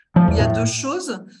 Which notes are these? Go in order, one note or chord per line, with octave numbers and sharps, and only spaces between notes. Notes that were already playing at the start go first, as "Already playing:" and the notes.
F3
E2
A2